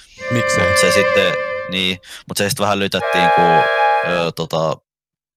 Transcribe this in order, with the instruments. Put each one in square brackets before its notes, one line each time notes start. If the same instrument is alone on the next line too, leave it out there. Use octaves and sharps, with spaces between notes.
[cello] C5 D5
[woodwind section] A#4 C5 D5 E5 G#5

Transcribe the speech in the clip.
Miksei? Mut se sitten, niin, mutta se sitten vähän lytättiin, kun ö, tota,